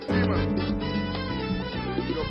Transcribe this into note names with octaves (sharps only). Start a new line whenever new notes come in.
F#2 A3 D4 G#4 B4 C#5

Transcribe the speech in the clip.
subestiman? Los